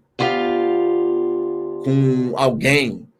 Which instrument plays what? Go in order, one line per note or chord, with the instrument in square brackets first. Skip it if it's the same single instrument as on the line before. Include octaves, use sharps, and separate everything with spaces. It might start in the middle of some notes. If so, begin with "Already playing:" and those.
[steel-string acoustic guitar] D2 B3 F4 G4 F5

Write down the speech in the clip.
com alguém,